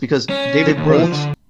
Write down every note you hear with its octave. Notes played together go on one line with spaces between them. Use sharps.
C#4
D#2
F3
D3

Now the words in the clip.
because David Brooks.